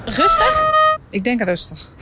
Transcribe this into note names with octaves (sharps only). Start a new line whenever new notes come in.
E5
D#5
D#5
D#5